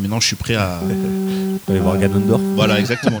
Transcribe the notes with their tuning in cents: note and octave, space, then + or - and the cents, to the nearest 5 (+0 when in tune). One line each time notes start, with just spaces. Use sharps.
G3 -40
G3 -10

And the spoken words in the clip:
maintenant je suis prêt à. Tu pourrais aller voir. Ganondorf. voilà, exactement.